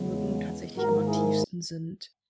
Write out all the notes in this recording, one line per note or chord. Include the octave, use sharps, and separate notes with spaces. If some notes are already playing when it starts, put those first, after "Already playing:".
Already playing: E2 C#3 G#3 B3
G#2 D#3 A#3 F#4 A#4
E4 G#4